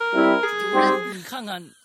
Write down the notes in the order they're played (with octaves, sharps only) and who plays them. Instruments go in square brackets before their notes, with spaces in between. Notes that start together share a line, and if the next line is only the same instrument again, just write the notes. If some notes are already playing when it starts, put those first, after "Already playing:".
Already playing: [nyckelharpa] A#4
[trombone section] G3 C4 E4
[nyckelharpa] G#4
[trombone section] G#2 G3 C4 G4 C5